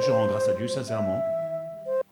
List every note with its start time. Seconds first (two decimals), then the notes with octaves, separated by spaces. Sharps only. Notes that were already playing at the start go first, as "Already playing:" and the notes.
Already playing: C5
0.88 E5
1.86 C5